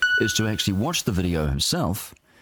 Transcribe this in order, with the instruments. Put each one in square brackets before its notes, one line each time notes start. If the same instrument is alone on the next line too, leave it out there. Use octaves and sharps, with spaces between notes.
[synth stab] F#6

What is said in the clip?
is to actually watch the video himself